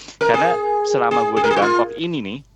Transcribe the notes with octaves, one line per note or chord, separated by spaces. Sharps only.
A#4
G#4
G#4
G#4
A#4
G#4
F#4
F4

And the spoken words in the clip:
Karena selama gue di Bangkok ini nih,